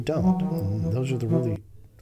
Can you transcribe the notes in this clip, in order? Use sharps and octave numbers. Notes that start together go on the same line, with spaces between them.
E3
F#3
D#3
E3
E3
D#3
E3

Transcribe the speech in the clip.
don't. And those are the really